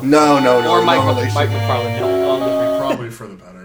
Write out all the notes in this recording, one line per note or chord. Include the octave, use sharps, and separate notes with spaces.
A4 F#5
G#2
A#3 D5
C#4 F#4 E5
D#5